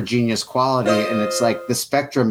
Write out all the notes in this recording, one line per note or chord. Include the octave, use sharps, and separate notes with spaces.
F4 C5 D#5